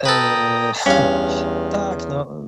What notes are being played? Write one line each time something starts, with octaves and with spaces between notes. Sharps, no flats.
A4 B4 G5 A#5 D#6
E2 G2 C#4 F5